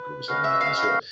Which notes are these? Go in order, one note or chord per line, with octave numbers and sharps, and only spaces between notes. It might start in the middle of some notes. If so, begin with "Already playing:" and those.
Already playing: B4
C#4 F#4 B4 D#5 F5
E5
F5
C#4 F#4 B4 D#5